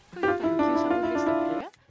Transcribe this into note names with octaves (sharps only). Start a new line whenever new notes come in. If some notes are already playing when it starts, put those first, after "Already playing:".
G4
F4
E4
D4
E4
F4
E4
D4
E4